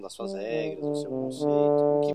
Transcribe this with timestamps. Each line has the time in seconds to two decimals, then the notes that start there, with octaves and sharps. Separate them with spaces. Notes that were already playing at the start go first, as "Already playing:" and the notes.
0.20 G3
0.50 D#3
0.80 D3
1.09 C3
1.39 D3